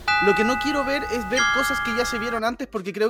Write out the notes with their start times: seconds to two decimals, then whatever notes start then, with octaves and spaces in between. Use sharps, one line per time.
0.08 G#5 D#6 F#6 B6 E7
1.37 D6 F6 G#6 C7 G7